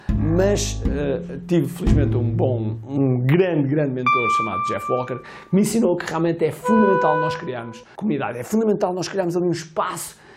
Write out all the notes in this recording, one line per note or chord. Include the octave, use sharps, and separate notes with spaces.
G#1
F3
A2 A#3
D6
B4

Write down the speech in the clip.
mas uh, tive felizmente um bom, um grande, grande mentor chamado Jeff Walker, que me ensinou que realmente é fundamental nós criarmos comunidade, é fundamental nós criarmos ali um espaço